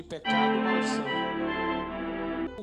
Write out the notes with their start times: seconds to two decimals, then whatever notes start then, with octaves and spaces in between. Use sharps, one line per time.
0.25 D3 A3 C4 G5 B5
0.66 A5 C6
1.05 D3 F#3 A3 C4 E4 G5 B5
1.46 A5 C6
1.87 E3 G3 B3 E4